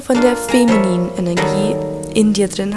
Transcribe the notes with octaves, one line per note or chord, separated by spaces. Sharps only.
A#3 D4 F4
A#3 G#5 A#5
F3 G3 C#5 E5
D#3 F#3 G3 A#3 D#4 A4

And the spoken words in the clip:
von der femininen Energie in dir drin